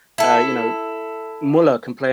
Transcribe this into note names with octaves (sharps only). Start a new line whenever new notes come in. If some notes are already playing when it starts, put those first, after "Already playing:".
E4 A4